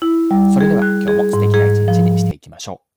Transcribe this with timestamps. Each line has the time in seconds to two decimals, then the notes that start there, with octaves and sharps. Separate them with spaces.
0.02 E4
0.31 G3
0.61 G#4
0.82 F#6
1.08 G#4
1.33 G#2
1.54 G#4
1.88 F3